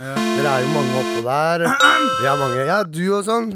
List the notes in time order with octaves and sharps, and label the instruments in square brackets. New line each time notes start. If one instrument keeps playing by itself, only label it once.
[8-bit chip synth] A3 F4
[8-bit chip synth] C5 [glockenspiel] E6 F#7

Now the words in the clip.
Ja. Dere er jo mange oppå der. Vi er mange, Ja, du og sånn.